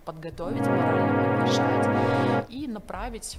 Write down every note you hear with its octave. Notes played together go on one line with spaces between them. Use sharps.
G#2 B2 A#3 C#4